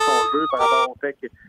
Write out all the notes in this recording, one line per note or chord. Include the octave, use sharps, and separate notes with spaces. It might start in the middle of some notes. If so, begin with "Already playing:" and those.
Already playing: A4 D#6
C#6
G4 A#4 D6